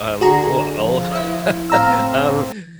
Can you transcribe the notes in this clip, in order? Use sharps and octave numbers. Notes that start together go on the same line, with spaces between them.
D3 F#4 G#4 A#5
F3
E4
A2 C4 F5 A#5 E6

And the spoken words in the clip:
Um, well, um,